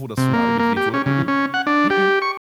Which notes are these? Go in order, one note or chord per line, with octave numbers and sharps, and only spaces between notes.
C3
A#3
A#3
G4
C#4
C#3
C#4
F#5
D4
G4
C#6